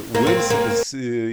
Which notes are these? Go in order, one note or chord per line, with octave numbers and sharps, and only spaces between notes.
A#3
C4
A#3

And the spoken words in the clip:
Уэльс, э,